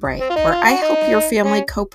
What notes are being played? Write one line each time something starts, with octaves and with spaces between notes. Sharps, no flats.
C4
F4
D#4
F4
F#4
D#4
C#4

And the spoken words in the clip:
Bright, where I help your family cope